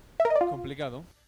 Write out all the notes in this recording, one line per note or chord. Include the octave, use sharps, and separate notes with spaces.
E5
A#4
D#5
D5
F4